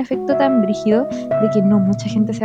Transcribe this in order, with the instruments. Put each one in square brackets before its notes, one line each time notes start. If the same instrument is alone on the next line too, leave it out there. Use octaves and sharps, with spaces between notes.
[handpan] G#3 F#4
C#3 E5
E5
G#3
E4
G#3 D#5
B3
C#3 E5
C#3
A#2
A#2
A#3